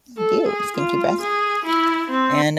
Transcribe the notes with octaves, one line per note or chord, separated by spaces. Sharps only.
A4
G#4
F4
G#4
E4
C4